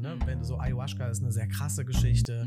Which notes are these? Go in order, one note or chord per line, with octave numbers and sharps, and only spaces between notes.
D#2
G2
A#1 A3